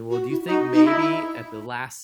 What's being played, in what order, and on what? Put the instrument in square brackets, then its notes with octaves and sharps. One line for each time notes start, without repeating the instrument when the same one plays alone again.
[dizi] F#4
E4
[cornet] D#4 [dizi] F#4
[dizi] D#4
[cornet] E4
[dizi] E4